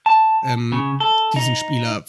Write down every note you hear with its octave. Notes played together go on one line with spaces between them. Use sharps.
A5
C#3
A4
D#4